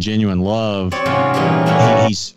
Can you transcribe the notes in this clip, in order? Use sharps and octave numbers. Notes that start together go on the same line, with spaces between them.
C4 C#5 D5
G#2 C3 F#3 C4 C#4 F4
A#2 E3 G3 D#4 G4
A3 A#3 C#4 E4 F#4 B4
E4 A4 A#4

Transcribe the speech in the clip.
genuine love he, he's